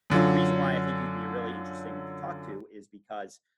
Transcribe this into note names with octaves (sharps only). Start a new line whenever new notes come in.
F#2 D3 F#3 F4